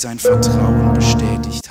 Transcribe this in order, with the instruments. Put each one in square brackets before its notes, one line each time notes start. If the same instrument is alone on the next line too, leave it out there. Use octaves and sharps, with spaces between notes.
[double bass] D2 A#2 [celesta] B4